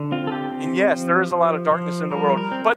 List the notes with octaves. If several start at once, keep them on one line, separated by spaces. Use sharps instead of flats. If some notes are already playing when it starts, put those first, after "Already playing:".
Already playing: D3
C4 F4
A4
G4
C4
F3
F3
F3
G3 A#4
A#4
C4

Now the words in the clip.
And yes, there is a lot of darkness in the world, but